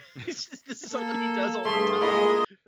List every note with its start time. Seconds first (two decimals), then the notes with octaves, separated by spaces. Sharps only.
0.90 A#3 A4
1.65 G2 A3 G#4 A4 E5 C6
2.01 G#3 A#3 E4 F4 D#5